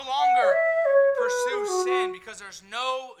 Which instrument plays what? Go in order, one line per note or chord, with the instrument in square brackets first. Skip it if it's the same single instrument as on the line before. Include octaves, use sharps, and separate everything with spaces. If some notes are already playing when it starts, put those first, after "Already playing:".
[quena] F#5
C#5
E5
C#5
C#5
B4
G#4
F#4
F#4